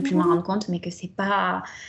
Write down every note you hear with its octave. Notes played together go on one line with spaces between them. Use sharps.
C#4
D#4
F4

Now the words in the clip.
pu m'en rendre compte, mais que c'est pas